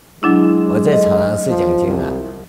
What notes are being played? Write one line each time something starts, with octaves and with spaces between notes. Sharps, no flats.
F#3 G#3 D4 E4
A4 D#5
F3
C2